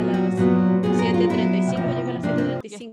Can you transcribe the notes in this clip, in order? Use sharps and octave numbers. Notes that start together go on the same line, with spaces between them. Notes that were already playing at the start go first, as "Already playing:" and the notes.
Already playing: A#2 F#3 B3
F#4
A#2 F#3 B3
A#2 F#3 B3 G#4
A#4
F4
A#2 F#3 B3 E4
C3 F3 A#3
C3 F3 A#3 D4
C4